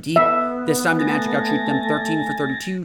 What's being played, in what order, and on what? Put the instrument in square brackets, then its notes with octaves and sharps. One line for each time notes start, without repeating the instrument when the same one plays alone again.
[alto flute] B3 [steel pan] E5
[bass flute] A3 [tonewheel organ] G#5 A6 A#6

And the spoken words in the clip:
deep. This time the Magic outshoot them 13 for 32